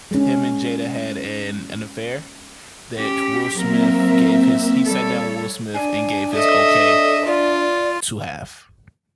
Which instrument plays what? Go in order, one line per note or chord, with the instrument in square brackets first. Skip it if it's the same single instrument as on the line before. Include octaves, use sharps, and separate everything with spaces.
[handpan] G#3 C#4
[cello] C#4 G4
[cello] F#3 A#4 [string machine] A#3 C4 E5
[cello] G3 A4 [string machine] C#5
[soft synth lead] D4 [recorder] G#5
[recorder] A4 [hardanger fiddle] D#5 E5
[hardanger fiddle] F4 [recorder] D5